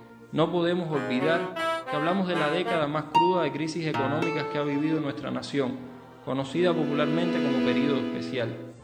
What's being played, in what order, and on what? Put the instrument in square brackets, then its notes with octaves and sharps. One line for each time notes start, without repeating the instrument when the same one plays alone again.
[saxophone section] G#2
F#3
E4
C4
D3
A#3
[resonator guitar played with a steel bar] A#5
A#2
A4
[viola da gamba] B3 E4 G#4